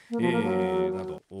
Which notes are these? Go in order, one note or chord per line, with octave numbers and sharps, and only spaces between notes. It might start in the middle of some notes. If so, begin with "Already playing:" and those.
A#3
F3
A#3
F#3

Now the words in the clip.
えー、など、